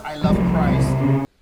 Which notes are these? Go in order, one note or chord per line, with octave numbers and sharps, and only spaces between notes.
F#3
C2 F3 G3
C2
C3
C3
C#3